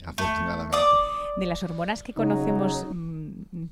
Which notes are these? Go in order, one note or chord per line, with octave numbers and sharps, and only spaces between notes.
A3
D5 D#6
C#3 F#3 D#4